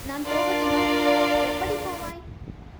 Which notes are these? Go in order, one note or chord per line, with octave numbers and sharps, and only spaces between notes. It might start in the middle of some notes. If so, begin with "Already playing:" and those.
D4 F4 A#4 D5 F5